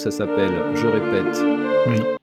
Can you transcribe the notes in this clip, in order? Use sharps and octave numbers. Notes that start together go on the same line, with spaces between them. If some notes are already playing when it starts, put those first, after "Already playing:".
Already playing: D3 A#3 D4
A#4
A#4
F4
D4
C5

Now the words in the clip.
Ça s'appelle, je répète, oui.